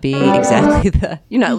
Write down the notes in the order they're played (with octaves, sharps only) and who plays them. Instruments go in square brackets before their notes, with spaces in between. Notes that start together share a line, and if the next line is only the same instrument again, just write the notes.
[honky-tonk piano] C#4
[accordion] G3 [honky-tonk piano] B3
[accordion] G3 [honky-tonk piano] B3
[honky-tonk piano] A3
[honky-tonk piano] G3 [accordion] D4